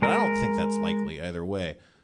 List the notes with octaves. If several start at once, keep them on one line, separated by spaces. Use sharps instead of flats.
G#3 A#4